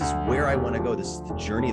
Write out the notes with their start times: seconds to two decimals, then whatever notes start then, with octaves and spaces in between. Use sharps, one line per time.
0.01 D2
0.27 E1
0.53 C3
0.78 F3
1.04 D2
1.30 E1
1.56 A2